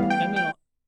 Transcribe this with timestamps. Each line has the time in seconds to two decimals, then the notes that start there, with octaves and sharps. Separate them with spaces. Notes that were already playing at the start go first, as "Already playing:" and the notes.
Already playing: A2 E3 G3 B3 F5
0.10 G5
0.36 G5